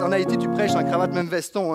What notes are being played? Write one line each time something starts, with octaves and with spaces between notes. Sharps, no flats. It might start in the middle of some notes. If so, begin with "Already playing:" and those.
Already playing: C#3 C#5
F3 A#3 F4
C#3 F5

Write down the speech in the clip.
En Haïti, tu prêches en cravate, même veston.